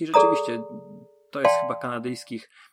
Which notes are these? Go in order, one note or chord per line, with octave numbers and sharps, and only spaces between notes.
G#4 A4 D5 A#5 D#6
D5 F5 G5 A5 C6